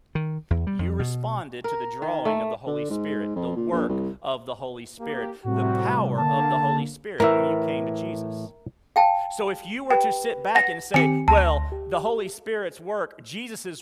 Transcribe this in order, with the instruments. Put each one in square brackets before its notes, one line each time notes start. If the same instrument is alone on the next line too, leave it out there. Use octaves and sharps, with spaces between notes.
[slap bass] D#3
E2
G3
F2
B2
[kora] A#4
D#3
A3
[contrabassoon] D3
G#2
F2
A#2
A#1
C2
[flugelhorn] A#3 [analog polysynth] G4
[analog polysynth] A2 C3 G3 [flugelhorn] F#4
[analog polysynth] D3 A#3 [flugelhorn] A5
[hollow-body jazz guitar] A2 E3 [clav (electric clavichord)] A#4 E5
[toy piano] F5 G5 A5
[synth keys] G4 B4 [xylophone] G5
[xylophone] F#5 A#6
[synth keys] D#3 C4 G4 [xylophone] G#5 C#7
[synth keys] D2 C6 A#6 [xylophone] A5
[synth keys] G4